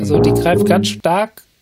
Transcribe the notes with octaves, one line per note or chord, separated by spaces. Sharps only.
A#1
G#2 G3